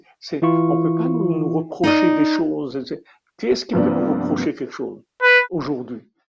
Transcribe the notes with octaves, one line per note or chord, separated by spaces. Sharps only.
E3 E4 F4 C#6
D#4 D5 D#5
G2 C3 F3 A#3 B3 D4
B4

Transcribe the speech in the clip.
c'est, on peut pas nous, reprocher des choses. Qui est-ce qui peut nous reprocher quelque chose aujourd'hui?